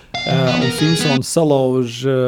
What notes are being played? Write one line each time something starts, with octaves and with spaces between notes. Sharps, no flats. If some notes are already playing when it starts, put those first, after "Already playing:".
F5
E3
B3
A#4
G#4
B3